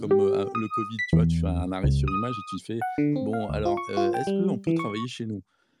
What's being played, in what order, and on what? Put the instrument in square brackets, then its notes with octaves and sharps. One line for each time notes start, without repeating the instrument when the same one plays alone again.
[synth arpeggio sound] G4
D#6
B6
E2
C#2
D#6
[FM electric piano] F#5
D3
C4
F5
D2
F4
C#6
F4
G5
G3
E3
C#6